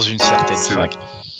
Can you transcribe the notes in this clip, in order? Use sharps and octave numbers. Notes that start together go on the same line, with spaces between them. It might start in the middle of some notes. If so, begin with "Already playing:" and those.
F#3 G#3 G#5 A#5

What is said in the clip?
une certaine fac.